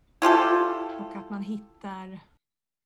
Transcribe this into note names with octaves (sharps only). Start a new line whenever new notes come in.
E4 F4 G4 A4